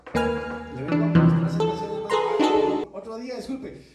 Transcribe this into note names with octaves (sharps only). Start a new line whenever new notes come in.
D#2 A#3 B4 G#5 F6
E3 D4
D#2 C3 E3 F3
A4
G#4 A4 B4 A#5 C6
D4 D#4 F#4 G#4 A4